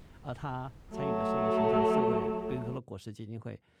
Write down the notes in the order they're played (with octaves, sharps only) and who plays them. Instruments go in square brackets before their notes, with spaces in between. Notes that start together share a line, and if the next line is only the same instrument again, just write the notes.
[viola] F#3 A3